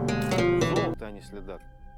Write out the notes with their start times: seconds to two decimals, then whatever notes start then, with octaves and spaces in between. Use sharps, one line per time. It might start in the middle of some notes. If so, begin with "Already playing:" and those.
Already playing: E1 D#2 D3 G3
0.08 G#3
0.31 F#3
0.38 F3
0.61 E3
0.76 E3